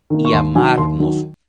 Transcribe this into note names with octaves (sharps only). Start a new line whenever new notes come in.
D#3 A#3
C#6
D#2 C6
D#3 F#3 G#5
D#2 C6
D#3 F#3